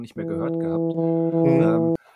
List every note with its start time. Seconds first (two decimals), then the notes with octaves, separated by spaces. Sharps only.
0.17 E3
0.94 E3
1.32 E3